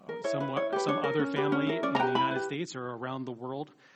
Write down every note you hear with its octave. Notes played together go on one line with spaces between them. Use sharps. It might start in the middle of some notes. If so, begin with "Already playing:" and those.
A#4
E4 C#5
B4
E4 C#5
G4 B4
D4 C#5
A#4
C#4
G4 B4
C#4
E4 A#4
C#4 D5
A#5
G4 B4 G5
E4 B5
G4 B4